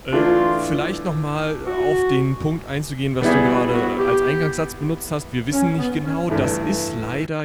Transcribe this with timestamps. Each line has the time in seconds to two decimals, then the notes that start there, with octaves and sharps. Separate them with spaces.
0.13 E3 A3 D4 F4
1.67 F#4
3.21 G3 B3 E4 G4 G#4
3.47 F#4
3.73 F#4
3.99 G4
5.53 C#4
5.79 B3
6.04 C#4
6.30 G2 E3 A3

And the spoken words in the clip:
Äh, vielleicht nochmal auf den Punkt einzugehen, was du gerade äh, als Eingangssatz benutzt hast. Wir wissen nicht genau, das ist leider